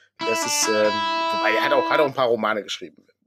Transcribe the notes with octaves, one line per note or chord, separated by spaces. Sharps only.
E4
D4
E4
E4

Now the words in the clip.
Das ist, ähm, wobei der hat auch, hat auch ein paar Romane geschrieben,